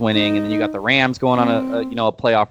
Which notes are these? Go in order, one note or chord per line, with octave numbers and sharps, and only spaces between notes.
D#4
C4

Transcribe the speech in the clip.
winning and then you got the Rams going on a, a you know a playoff